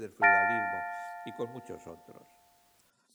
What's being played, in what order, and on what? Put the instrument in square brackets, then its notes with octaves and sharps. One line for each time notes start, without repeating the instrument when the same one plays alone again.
[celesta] F5 A5 F6 A6 A#6 D7